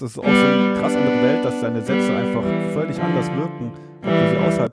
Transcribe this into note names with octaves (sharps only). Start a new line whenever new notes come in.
G3 B3
B3 D4
G3 B3
E3 G3
D3 F3
E3 G3